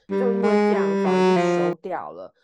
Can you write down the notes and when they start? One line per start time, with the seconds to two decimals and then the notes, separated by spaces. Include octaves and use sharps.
0.11 G3
0.43 G#3
0.73 G3
1.05 F#3
1.37 F3